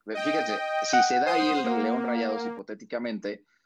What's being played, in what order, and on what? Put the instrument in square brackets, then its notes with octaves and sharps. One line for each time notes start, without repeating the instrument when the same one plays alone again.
[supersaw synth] D#5 G5
[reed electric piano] F#5
[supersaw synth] C5 C6 D#6
A#3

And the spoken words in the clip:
Fíjense, si se da ahí el León Rayados hipotéticamente,